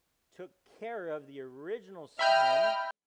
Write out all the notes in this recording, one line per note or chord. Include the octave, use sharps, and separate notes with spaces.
D#5 E5 G5 B5 F6 G6